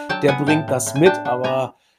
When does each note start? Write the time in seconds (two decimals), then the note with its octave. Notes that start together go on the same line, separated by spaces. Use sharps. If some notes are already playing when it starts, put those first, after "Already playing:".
Already playing: D4
0.09 F#3 G5 A5
0.28 B3 F#5 G#5
0.47 A2 G5 A5
0.68 A2
0.86 A2
0.96 G#5
1.06 D4 G5 A5
1.25 D4
1.44 B3 G#5 A#5